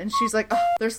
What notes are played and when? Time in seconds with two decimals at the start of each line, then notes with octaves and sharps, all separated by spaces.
0.13 C#6
0.51 F5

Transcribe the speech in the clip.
and she's like oh, there's